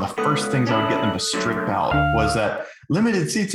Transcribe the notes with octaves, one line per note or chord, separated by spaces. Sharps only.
C#2 B3 A4 D#6 F#6
C#4 D4 E4
D3 F#3 A3
D2 D3 F5